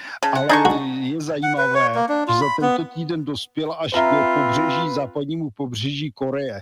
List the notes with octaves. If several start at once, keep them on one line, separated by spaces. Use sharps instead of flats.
C#3 A5
F#5
D4 D#4 G#4 D#5 C#6
F#4
F#5
B4
C#5
A#3
D4
F4
B5
B3
C4 F4 B4 E5 A#5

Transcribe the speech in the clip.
ale je zajímavé, že za tento týden dospěla až k pobřeží, západnímu pobřeží Koreje.